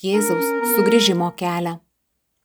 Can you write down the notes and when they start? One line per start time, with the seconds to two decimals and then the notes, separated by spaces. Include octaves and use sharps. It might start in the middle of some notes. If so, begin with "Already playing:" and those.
0.14 D4 A#4
0.28 D4
0.37 C#4
0.61 B3 A#4
0.74 A#3
0.85 A3